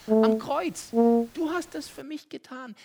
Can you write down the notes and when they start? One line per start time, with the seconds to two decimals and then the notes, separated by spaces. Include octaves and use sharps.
0.09 A3
0.94 A#3